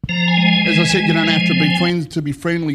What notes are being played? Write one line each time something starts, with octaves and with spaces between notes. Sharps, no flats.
F3 A#5
G#5
G#3
G#5
E3 G#5
G#3
F3
C4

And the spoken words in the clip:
As I said, you don't have to be friends to be friendly.